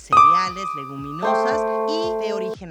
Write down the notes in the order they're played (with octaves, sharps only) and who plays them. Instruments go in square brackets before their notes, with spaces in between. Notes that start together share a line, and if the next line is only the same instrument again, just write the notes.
[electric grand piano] D6 D#6
[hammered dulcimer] A3 C5 G5